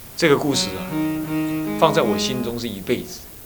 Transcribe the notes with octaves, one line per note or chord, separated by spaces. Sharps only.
F#3
D#3
D#3
G#3
G#3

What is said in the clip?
这个故事啊，放在我心中是一辈子，